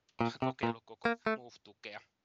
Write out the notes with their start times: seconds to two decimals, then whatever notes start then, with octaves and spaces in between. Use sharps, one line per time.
0.21 A#2
0.42 C3
0.63 A#2
1.05 A#3
1.26 A3